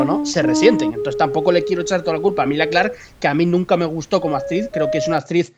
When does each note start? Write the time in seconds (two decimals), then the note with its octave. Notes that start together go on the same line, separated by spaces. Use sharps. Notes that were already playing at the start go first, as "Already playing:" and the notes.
Already playing: D4
0.41 D#4
0.95 G#4
2.03 G#4
2.57 A4
2.74 B4
4.18 C#5
4.73 D#5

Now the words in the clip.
o no, se resienten. Entonces tampoco le quiero echar toda la culpa a Emilia Clarke, que a mí nunca me gustó como actriz, creo que es una actriz